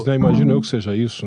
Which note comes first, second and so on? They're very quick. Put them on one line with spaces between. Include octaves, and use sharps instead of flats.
G3 E3 D4 A3